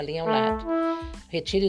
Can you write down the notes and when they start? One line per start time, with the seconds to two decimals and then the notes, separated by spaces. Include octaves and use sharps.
0.25 A3
0.64 E4